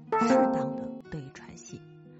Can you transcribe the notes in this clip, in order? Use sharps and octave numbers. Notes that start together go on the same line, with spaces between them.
A4
A#3
C4